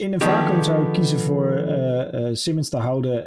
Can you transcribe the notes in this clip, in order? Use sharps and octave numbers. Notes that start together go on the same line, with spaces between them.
D3 D#3 F3 G#3 B3 G4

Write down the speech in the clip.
in een vacuüm zou ik kiezen voor eh, eh, Simmons te houden.